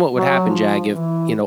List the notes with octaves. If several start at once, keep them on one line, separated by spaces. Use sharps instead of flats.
F#3
F3
E3